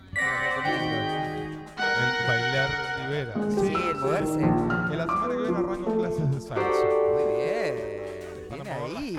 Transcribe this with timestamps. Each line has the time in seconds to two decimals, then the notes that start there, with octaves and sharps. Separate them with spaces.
0.16 C4 D5 F#5 A#6 B6
0.65 D#3 D#4 F#4 G5
0.97 G#4
1.78 A#4 F#5
3.35 G#3
3.57 G4
3.75 E6
4.04 G4
4.20 D#3
4.43 A#1
4.70 F6
4.93 E4
5.09 D6
5.24 B3
5.48 F3
5.87 A3
6.56 D#4 F#4 G4 A4 C5 D5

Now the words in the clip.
se los recomiendo. El bailar libera. Sí, el moverse. En la semana que viene arranco clases de salsa. Muy bien. Bien ahí.